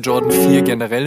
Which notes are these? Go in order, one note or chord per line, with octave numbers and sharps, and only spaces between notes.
A4
G#4
F#3 C#4 F#4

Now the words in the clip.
Jordan 4 generell